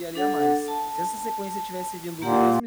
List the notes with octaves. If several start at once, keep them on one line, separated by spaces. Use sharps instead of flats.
D4 A4 F#5
A5
A#2 A#3 G4 F#5